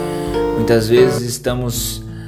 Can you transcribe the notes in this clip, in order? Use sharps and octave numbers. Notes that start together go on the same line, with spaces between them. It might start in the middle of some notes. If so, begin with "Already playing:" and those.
Already playing: D3 F3
A#4
D3 F#3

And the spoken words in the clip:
Muitas vezes estamos